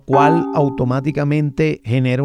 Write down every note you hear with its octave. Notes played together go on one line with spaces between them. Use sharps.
C#4 G4 G#5 A5 D#6